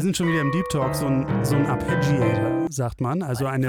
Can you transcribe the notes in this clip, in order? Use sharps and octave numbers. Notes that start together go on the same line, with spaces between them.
B4 C#6 D6 A#6
D2 D#4 C5 E5
C#2 A#2 G3
A3 D4 F4 A4 B4
F1 C3 C4 B4 G6
D4 E4 C5 D5 D#5 G5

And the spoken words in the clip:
sind schon wieder im Deep Talk, so ein, so ein Arpeggiator, sagt man, also eine,